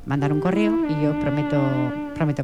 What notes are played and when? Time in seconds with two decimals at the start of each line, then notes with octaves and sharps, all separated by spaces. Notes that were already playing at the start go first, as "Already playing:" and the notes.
0.19 G4
0.52 E4
0.86 D4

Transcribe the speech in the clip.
mandar un correo y yo prometo prometo